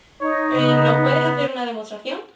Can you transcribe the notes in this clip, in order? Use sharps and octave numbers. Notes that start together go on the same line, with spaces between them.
D#4 C#5
C#3 B3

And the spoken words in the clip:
Eh, ¿Nos puedes hacer una demostración?